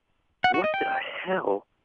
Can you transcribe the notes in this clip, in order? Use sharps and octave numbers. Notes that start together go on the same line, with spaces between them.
F#5
F#4
D#5
G5